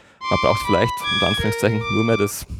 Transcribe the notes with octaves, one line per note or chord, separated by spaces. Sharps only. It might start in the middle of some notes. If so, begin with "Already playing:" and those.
C6 D6
B5
D6 G#6
A#4
D6